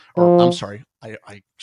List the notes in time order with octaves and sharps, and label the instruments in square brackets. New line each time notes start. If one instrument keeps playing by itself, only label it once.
[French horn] F3